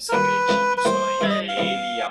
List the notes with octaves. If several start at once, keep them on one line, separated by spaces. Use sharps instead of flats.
A#4
G2 D#3 F#3 A#3 D4 B4
F2 C#3 E3 G#3
B4
A2 E3 G3 A#3 C5
G2 E3 G3 C4 E4 E5
D#5
F5
C#3 E3 G3 C4